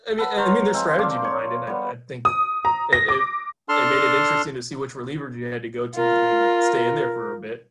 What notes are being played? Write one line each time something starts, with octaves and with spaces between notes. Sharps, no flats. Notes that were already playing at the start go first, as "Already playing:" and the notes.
A4 B4 F#5
A#4 C5 C#5 A#5
F3 G#3 C4
C4 D4 F4 D6
C#5
G3 B3
D#6
A#5
A#6
D6
D4 A4 A5 C6 F6
F4 A#4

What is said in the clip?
I mean, I mean, there's strategy behind it. I, I think it, it, it made it interesting to see which relievers you had to go to because they had to stay in there for a bit.